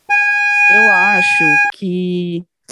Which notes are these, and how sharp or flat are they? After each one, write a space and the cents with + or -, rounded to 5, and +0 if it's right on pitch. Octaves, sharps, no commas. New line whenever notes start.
G#5 -20